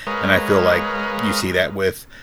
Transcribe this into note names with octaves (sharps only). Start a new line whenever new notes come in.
G#3 A#4 B4 C#5 D#5 F5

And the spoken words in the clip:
And I feel like you see that with